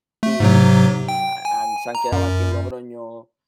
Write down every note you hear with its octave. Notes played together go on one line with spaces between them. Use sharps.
A3
G#2 C3 F#3
G5
G#5
A#5
F#2